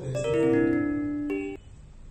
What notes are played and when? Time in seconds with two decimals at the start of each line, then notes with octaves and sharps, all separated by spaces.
0.15 D5
0.24 A#4
0.34 E4
0.43 C4
0.53 D4
0.73 D4
1.30 G4